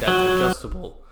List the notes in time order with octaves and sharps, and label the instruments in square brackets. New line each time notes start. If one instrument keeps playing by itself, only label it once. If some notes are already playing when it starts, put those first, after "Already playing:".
[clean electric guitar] F#3